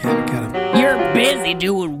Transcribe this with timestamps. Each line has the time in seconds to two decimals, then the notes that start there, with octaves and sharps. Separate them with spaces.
0.04 B2 D#3 A#3
0.55 F#3 G4
0.73 C4 C5 G#5
0.99 F4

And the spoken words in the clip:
Yeah, get him. you're busy doing